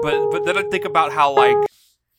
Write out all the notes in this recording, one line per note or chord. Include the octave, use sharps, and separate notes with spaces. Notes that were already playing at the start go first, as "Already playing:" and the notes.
Already playing: A#4
G#4
G#4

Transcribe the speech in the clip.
But but then I think about how like